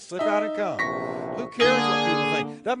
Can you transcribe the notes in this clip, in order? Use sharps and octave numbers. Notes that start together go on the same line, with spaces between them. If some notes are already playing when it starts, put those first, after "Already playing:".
D#4 E5
A#1 E2 C3 C#6 A#6 B6
D3 A#3 G#4 G7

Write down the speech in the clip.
Slip out and come. Who cares what people think? Doesn't